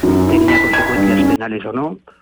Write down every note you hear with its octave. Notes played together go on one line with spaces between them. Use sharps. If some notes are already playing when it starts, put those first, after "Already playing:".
F#2
E4
B6
G#6
G2
C#4